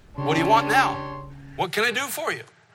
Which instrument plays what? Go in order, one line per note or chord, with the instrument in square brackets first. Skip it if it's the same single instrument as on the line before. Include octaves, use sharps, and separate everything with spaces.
[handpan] C#3 [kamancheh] D4 [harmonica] G4 C#5 C6